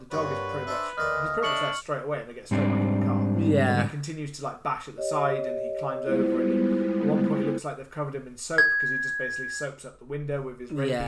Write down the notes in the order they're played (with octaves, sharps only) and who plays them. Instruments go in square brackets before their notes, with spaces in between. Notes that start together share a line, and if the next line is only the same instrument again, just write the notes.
[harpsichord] G2 A#2 F#4 [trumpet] B4 [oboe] C#5
[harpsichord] D4 G#4 C5 [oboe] E5
[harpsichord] D2 A#2 D5 [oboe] D#5 [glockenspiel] F6
[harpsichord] A3 C#5 [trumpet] D4 [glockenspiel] C#6 C#7 F#7
[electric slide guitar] G#2 G3 C4 D4
[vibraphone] G4 C#5 D#5
[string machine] G3 G#3 B3 [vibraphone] E4 F4 C5
[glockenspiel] G#6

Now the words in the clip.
The dog is pretty much. He's pretty much there straight away, and they get straight back in the car. And Yeah. he continues to like bash at the side, and he climbs over, and he at one point he looks like they've covered him in soap because he just basically soaps up the window with his Yeah.